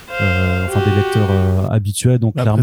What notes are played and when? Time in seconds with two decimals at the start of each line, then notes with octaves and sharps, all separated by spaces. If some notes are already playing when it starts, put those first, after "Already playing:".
0.11 C5 F5
0.70 F#4 G4